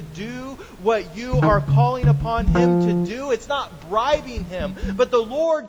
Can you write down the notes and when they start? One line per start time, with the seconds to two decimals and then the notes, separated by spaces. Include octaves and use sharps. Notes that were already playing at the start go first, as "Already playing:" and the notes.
Already playing: D#3
1.33 D3
1.42 D#3
1.52 D3
1.68 C#3
2.03 D3
2.20 D#3
2.38 F#3
2.47 E3
2.55 F3
4.13 E3
4.37 F3
4.59 F#3
4.83 G3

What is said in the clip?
do what you are calling upon Him to do. It's not bribing Him. But the Lord